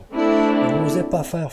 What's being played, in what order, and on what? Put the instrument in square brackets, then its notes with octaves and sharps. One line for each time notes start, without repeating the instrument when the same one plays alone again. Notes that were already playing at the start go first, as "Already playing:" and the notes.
[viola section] A3 C4 D4 E4